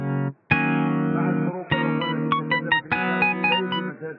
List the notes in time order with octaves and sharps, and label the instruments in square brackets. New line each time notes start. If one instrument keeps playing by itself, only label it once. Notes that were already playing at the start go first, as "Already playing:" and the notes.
Already playing: [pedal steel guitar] C#3 F#3 A#3 C#4
D#3 F#3 A#3 C#4 G#5
D#3 A#3 C#4 A#5
B5
C#6
B5
A#5
F#3 B3 G#5
G#5
G#5
A#5
B5